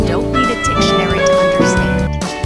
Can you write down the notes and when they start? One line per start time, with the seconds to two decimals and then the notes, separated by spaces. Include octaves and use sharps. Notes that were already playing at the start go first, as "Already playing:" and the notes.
Already playing: A2 G3 D4 A4
0.33 E5
0.75 A1 A2 G3 D5
1.17 C#5
1.59 B2 F#3 B3 B4